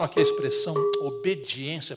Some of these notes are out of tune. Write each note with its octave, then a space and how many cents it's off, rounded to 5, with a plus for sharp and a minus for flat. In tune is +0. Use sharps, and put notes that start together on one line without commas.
G#4 +10
G#4 -35